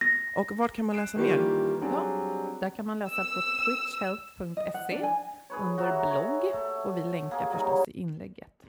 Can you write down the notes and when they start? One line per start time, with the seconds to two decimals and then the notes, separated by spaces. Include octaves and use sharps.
0.01 A#6
0.93 F#6 C7 D7 E7
1.16 D#3 E3 G3 A#3 F4 G4
1.81 F#3 G3 C4 D4 G#4
3.11 E6
4.57 D#5
4.74 F#5
4.91 D4
5.03 G#5
5.50 G#4 B4 C#5
5.78 F#4 E5 A#5
6.11 C#5
6.53 A3
7.31 A#3 G#4
7.50 F#3 G3 D#4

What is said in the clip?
Och vart kan man läsa mer? Ja, där kan man läsa på twitchhealth.se under blogg. Och vi länkar förstås i inlägget.